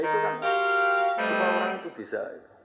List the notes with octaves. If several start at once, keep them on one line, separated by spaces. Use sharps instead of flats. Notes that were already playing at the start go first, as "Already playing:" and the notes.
D#3 D#4
F#4 G4 A#4 C5 F5
G3 A3 C4 A4 B4 D#5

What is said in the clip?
itu kan supaya orang itu bisa.